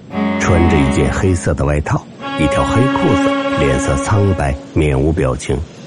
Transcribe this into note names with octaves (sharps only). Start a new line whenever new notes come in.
F#2 F#3 G#3
C#4 C#5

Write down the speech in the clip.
穿着一件黑色的外套，一条黑裤子，脸色苍白，面无表情。